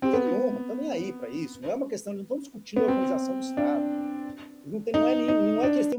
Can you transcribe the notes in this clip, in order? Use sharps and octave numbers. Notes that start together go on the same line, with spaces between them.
C4
B3
B3
C4
D4
D#4
D#4
D4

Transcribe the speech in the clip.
Coisa nenhuma, não estão nem aí para isso. Não é uma questão, eles não estão discutindo a organização do Estado. Eles não, tem, não, é nem, não é que eles têm